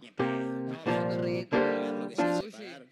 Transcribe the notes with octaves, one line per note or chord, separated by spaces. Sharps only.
C3 A#3 G4
C2 A#2 F3
D3 G3 A#3 G4 C5
F3 D4 F4